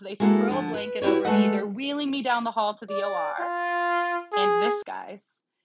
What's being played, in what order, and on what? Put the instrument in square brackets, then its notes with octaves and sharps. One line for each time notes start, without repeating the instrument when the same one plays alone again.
[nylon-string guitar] G#3 A#3 E4 F#4 A4
D3 F3 D4
B4
E4 F#4 G4 B4 C#5
G#3 A3 A4 B4 D#5 F#5
[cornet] D5
F4
G#4